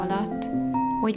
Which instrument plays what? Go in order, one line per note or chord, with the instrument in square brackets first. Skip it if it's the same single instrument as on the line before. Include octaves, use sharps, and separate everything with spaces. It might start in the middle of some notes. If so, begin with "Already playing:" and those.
Already playing: [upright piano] F3 [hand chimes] G5
[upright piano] A3
[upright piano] C4 [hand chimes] F5
[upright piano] C3
[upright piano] C3 [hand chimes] A#5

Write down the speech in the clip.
alatt, hogy